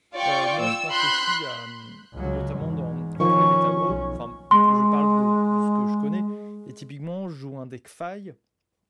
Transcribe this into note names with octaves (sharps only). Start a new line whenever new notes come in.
F4 D5 G5 C#6
E6
B5 C6 F#6 G6
C#2 F#3
E2 G#2
D#3 F3 C#4 C#6
B1
G#3 C6